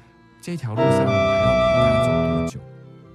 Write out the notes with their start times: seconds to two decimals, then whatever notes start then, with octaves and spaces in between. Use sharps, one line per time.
0.77 G2 C3 E4 A#4
1.08 E5 D6
1.40 B1
1.73 D2 B2
2.05 E2